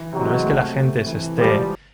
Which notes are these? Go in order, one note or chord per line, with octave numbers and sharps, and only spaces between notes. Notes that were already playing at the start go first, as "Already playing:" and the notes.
Already playing: E3
C3 F#3 G#3
A3
C3
E3
F3 G3 G#3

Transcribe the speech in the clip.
no es que la gente se esté